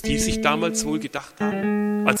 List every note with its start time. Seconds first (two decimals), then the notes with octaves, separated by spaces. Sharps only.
0.04 A3
1.40 G#3
1.52 G3
1.63 G#3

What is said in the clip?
die sich damals wohl gedacht haben, als